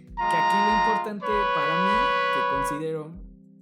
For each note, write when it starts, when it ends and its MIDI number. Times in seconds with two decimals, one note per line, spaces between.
0.19 1.07 56
0.19 1.07 65
0.19 1.07 82
1.23 2.78 71
1.23 2.78 73
1.23 2.78 83